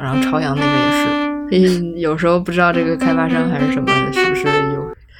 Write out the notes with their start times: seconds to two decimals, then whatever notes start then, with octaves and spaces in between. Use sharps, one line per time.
0.13 C4
0.57 D4
2.72 C4
3.01 C4
3.30 B3
3.59 C4
3.87 G4
4.16 F#4
4.46 A4